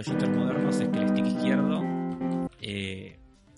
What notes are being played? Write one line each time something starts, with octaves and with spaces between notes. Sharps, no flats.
D#3 G3 B3
D#3 G3 B3
G3 B3 D#4
G3 B3 D#4
F3 C4 G4
F3 C4 G4